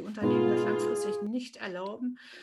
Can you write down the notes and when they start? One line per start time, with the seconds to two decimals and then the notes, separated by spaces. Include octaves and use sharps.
0.22 G#2 B2 B3 F4 G#4